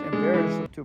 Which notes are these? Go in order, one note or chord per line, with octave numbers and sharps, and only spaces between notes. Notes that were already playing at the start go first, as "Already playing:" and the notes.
Already playing: D4
G#3
E3